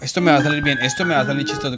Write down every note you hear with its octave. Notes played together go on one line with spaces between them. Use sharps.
D4
G6
G#6
G#5
F#6
G#3
D#3
G#4